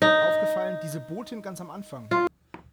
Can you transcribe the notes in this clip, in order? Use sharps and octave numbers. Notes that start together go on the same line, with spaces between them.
D#4
F4